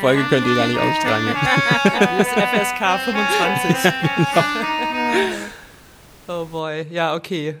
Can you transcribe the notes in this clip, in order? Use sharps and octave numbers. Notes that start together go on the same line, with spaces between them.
D4
D4
D#4
D4
C#4
B3
B3
C4
C#4
B3
C4
C#4
D4
D#4
D#4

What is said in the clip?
Folge könnt ihr gar nicht ausstrahlen. Hier ist FSK 25. genau. Oh boy, ja, okay.